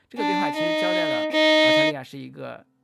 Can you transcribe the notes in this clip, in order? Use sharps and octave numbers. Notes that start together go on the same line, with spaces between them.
D4
D#4
D#4